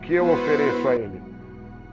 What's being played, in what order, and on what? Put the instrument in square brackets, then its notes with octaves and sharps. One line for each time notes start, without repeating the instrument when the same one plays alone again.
[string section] B3 E4 F#4 B4 C5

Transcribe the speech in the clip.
que eu ofereço a ele.